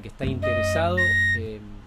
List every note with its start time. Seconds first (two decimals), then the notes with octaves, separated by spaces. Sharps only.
0.23 F#2 A3
0.42 D#5
0.97 A#6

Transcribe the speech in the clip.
que está interesado